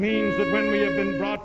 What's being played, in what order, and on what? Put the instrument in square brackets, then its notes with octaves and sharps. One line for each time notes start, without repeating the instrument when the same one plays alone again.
[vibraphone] C#4 E4 [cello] C#5